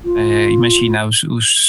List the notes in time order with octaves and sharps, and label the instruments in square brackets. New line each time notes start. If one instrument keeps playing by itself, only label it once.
[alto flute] F4